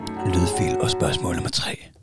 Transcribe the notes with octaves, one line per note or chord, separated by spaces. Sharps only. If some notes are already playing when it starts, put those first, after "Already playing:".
Already playing: F#2 D#3 A3
F#4
A4
G#4
F#4